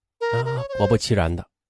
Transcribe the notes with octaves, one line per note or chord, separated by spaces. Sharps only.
A#4
A#4
C#5
C#5
C5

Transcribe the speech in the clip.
啊！果不其然的，